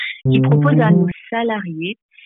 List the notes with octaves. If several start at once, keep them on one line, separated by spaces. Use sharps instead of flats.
C3
D3
D#3
F3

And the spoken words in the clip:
qui propose à nos salariés